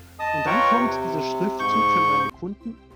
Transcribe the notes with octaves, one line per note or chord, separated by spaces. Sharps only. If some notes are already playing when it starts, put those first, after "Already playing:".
D#5 A5 D#6
F4 B4 C#5 G5 A#5 C#6
C3
G#2 C#6 G6